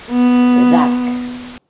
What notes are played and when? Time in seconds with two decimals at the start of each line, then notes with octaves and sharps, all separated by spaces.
0.11 B3